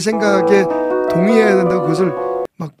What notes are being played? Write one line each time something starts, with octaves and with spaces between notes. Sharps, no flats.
E3
A2
B3
D#4
F#4
E5
B3
F4
D5
F#4
C#5
F3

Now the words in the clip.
생각에 동의해야 된다고 그것을 막